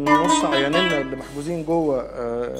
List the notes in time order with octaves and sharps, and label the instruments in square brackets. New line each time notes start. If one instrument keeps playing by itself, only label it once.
[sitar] D4 [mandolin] B4
[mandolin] A#4
B4
[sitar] D#4
[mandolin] C5
[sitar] E4
[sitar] E4 [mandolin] C#5
[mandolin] D5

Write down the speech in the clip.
نص عيانينا اللي محجوزين جوه